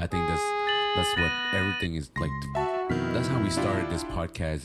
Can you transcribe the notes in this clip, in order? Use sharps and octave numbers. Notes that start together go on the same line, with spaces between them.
G#4
A6 F#7
B3 A6 A#6 D#7
C#2 C6 A#6
F#4 E5 A5
F2 B2 D#3 E4 F6 B6
D4 F4 G4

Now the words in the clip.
I think that's that's what everything is like. That's how we started this podcast.